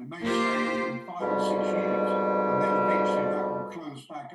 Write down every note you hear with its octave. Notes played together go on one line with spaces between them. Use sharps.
A#3 F4 G4 C5
F2 G#2 B2 G3